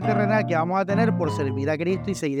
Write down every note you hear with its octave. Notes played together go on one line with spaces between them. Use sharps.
B2 D3 A#3 F5
A#2 F3 C4
G#2 B5
D#2 A#2